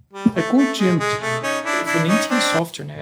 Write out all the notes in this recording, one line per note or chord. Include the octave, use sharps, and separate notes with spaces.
G3
A3
A3
G#3
G#3
A3
C#4 D#4
D4 E4
D4 E4
C#4 D#4
C4 D4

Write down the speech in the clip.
É contínuo. Antigamente telefone nem tinha software, né?